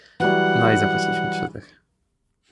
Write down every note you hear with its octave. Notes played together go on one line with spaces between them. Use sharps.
E3 F#3 G3 F#5